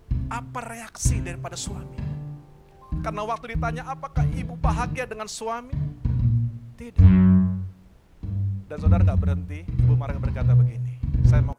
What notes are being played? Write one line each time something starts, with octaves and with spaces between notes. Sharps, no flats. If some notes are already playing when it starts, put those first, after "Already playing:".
C3
C3
C#3
D3
D#3
D#3
D3
E3
D#3
D3
D3
C3
A#2
F#2
G2
F2
F#2
F#2
F2
C3
B2
C3
C3
B2
C#3
C3
B2
C3